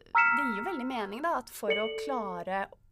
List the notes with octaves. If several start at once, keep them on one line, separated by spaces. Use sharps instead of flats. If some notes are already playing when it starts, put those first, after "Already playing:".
A#5 E6 F6 B6 C#7 E7
A4 D5 C#7 F#7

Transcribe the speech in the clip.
Det gir jo veldig mening da, at for å klare